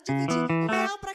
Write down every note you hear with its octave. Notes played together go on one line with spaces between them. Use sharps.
C#3
E3 B3
E3
A3 F#4